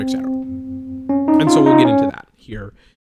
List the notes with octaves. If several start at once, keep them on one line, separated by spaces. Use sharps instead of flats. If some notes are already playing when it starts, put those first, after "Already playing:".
Already playing: C4
C#4
D#4
F4
D#4
C#4